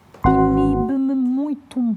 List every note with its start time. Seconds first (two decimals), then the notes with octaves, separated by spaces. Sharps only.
0.24 G#1 E3 F#4 F#5 C6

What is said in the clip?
Inibe-me muito